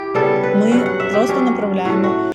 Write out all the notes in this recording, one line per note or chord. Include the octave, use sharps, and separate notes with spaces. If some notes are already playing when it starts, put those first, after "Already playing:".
Already playing: E4 G4
C#3 G3 B3 A4
B4
G2 F#3 C#4 F#5
F#5
E5
G4
G2 F#3 C#4
A2 F#3 A3 F#4
F#4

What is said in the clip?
Ми просто направляємо